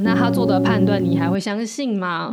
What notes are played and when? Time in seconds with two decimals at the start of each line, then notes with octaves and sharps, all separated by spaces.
0.05 A#2 F#3 C#4 F#4
0.34 A#2 F#3 C#4 F#4
0.64 A#2 F#3 C#4 F#4
0.94 A#2 F#3 C#4 F#4